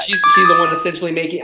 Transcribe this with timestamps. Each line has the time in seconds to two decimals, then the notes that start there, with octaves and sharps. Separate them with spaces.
0.13 G#6
0.24 D6
0.34 A6
0.45 D#6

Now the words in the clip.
She's she's the one essentially making.